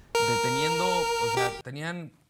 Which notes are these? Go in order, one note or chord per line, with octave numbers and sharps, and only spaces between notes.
A#4
G4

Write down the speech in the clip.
deteniendo, o sea, tenían